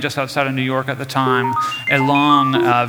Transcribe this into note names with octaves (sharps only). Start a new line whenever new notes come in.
G4
A#5
D#6
F7
C7
A5
D#7
D6
F4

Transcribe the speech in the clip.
just outside of New York at the time, a long, uh,